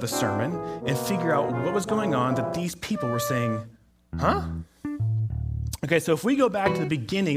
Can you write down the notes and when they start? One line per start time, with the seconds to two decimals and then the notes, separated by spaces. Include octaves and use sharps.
0.11 G#3 C4 D4 E4 F#4
0.51 A#1 E3 G#4
0.81 B2 A#3
1.51 F#2 C#3 F3 C#4 F4
1.86 A2 C#3 A3
2.28 C#3 E3 F3 G3 C#4 E4
2.96 D5
4.13 E2
4.85 D4
5.00 A2
5.30 D1
6.66 B2 E3 G3 F#4 B4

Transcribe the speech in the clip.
the sermon and figure out what was going on that these people were saying, huh? Okay, so if we go back to the beginning